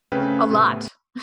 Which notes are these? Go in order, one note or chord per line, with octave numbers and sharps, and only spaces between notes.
C#3 A3 C4 C#4 B4 G5
A2 C3 B3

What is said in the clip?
a lot.